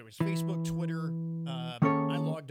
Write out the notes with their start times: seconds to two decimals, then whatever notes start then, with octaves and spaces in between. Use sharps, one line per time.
0.20 E3
1.82 D#3 A#3 C#4 G#4 A4 C#5